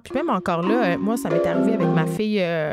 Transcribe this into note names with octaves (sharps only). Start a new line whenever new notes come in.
F4
C#4 E4 F#4 C6
F4 G#4 B4 C5 D5 E5
G3 C4 G4
E3 F4 A#4 G5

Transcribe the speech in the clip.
Puis même encore là, moi, ça m'est arrivé avec ma fille,